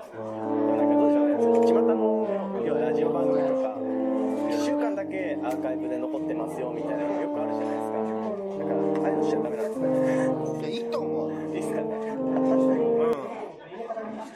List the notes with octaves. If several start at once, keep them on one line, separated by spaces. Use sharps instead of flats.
A2
D4
D4
A2 A#3
A3
G3
F2 D3 A#3
C4
A2 C4
D4
G2 D3 D#4
F2 D#3
D4
A2
A3
G3
G2 D#3
A3
A3
F2 C3 D#3 C4
A#3
G2 D#3
A3
F2 C3 D#3 C4
A#3